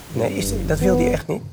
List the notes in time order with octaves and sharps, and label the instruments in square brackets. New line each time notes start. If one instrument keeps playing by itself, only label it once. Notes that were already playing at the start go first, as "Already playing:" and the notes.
[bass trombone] G2
[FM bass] F#1
[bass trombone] B3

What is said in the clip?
Nee, is, dat wilde je echt niet.